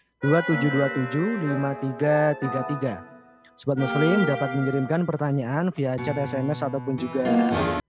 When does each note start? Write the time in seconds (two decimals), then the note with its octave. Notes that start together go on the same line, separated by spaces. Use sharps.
0.22 C4 C#4 B4
0.50 A#3 C#5 E6
0.70 G2 C4
1.47 G#4 C#5 E5
2.00 F3 A5
2.42 A3 B3 E4 D#6
3.78 A#3 G4 F5
5.98 B2
6.98 E3
7.25 A#3 F4
7.51 E2 B2 D3 D#3 F3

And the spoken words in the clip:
2727 5333. Sobat Muslim dapat mengirimkan pertanyaan via chat SMS ataupun juga